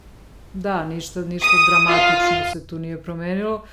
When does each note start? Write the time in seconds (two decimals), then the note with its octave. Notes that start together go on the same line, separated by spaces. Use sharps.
1.42 D#6
1.89 F4